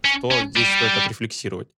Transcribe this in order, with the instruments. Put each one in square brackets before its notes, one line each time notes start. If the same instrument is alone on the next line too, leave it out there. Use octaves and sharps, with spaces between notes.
[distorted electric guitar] C#4
C#4
G3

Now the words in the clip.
Что здесь стоит отрефлексировать?